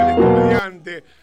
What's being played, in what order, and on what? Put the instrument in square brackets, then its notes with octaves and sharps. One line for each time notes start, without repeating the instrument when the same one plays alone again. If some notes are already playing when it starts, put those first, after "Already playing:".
Already playing: [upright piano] E2 F5
B2 F#3 A#3